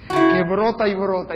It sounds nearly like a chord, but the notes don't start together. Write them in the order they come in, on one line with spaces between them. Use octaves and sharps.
F#4 C#3 E4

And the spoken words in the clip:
que brota y brota.